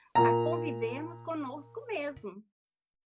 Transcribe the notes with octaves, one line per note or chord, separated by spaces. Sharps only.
A#2 A#5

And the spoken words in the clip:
a convivermos conosco mesmo,